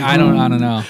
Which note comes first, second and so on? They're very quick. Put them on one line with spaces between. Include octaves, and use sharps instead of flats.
E3 E4 F3 A3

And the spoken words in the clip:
I don't I don't know.